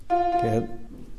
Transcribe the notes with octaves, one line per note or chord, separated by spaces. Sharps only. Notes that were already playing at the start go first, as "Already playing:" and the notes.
F4
F4